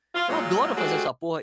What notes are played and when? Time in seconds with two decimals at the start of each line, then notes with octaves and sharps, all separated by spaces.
0.15 F4
0.28 A#2 F#3 G#3
0.77 G#3 A3 C4 D4 F#4 G4